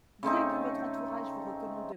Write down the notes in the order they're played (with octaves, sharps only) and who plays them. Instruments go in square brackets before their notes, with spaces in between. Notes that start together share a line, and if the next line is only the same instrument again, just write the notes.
[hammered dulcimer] C#3 A3 C4 D#4